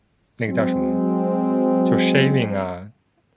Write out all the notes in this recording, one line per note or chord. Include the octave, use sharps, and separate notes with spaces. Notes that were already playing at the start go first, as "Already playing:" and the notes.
F#3 G#3 C4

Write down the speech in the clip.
那个叫什么，就 shaving 啊，